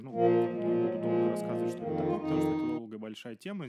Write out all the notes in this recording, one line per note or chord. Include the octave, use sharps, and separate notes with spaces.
A#2 F3 A#3
A#2 F3 G#3
F#3
A#2 F3 G#3
A#2 F3
F2 D#3 A#3
A#3
F4
F2 D#3 D#4
D#3